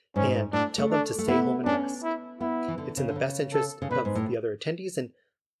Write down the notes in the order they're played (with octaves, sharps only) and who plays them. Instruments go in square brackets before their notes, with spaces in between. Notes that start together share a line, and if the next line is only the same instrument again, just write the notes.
[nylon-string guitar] G#2 [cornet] C#4
[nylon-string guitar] A2 [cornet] D4
[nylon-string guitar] A3
[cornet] D4
[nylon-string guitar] A3
[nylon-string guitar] B3 [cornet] E4
[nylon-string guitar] C#4 [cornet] D4
[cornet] E4
[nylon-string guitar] B3 [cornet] E4
[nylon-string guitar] E3
D3
C#3
D3
C#3
[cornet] A4
[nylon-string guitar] C#3
[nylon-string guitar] B2 [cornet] B4
[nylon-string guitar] G#2
A2